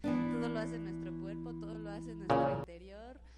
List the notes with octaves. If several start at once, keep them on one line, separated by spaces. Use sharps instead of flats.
E3 B3 D4
A#2 C#3